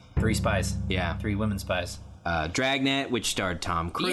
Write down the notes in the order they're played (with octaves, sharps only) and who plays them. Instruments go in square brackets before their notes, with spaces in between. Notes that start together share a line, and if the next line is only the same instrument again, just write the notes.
[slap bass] C#2 G2 F3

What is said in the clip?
three spies. Yeah. Three women spies. Uh, Dragnet, which starred Tom Cruise.